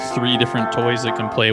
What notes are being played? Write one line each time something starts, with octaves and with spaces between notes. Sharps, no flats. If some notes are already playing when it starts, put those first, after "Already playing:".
Already playing: C3 A4
F3
C3
A3
C3
F3